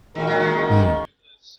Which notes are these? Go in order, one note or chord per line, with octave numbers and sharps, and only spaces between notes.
A#2 D#3 G#3 F#4 A#4
F#3
D#3
C#2 C#3 G#3 F#4 A#4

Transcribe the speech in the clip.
อืม